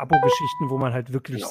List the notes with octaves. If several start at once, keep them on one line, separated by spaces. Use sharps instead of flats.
G5
B4
B5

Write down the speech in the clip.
Abo-Geschichten, wo man halt wirklich genau.